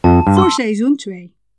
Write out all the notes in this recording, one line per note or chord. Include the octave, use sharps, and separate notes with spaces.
F2 A5
G2
C6 E6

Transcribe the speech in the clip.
voor seizoen 2.